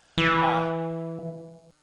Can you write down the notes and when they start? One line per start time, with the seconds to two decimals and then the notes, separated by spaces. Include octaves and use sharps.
0.18 E3